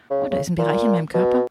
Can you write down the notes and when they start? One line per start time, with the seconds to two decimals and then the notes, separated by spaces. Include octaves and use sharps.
0.10 C#3
0.31 C#3
0.59 A#2
1.14 B2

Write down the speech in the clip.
oh, da ist ein Bereich in meinem Körper.